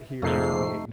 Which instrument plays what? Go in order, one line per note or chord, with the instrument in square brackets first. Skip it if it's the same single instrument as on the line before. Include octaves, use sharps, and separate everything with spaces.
[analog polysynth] F2 C3 C7 [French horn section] F3 G#4 [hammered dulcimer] A3 D#4